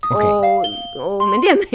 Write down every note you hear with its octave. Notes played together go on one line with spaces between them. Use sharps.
D#6
F5
G7
C6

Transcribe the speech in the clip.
O, o, ¿me entiendes?